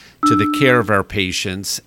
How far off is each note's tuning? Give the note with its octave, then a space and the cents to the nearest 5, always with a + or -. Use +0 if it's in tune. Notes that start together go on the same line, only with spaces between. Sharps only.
D4 +25 E6 +0